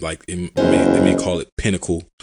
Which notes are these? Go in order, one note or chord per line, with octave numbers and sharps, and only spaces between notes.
F#1 E2 C#4 C5 D#5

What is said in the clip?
Like it may they may call it pinnacle,